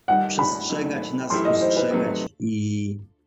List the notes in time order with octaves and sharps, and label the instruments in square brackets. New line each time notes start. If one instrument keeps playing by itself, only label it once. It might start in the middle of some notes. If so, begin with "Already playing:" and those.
[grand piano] G2 D#3 G3 [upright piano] F#5
[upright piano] B5
[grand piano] D#3 F#3 A3
[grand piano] F#2 E3 A3 E4 G4 [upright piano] C6
[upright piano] D#5
C5
B4
[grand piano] C3 D#3 F#3 A3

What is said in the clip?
Przestrzegać nas, ostrzegać i